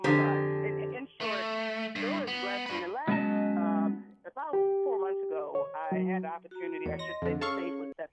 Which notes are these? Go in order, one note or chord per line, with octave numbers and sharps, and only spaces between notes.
F2 D3 G4 G#4 C5 A#5
A3
G2
B3
D4 B4
F#3 G#3 B3 C#4 D#5 A5
G4
C#5
F#3
F#4 A#5
E2 C#5
D#5 C6 A#6
F2 D3
C#4 G#4 A4 C#5 F5 C#6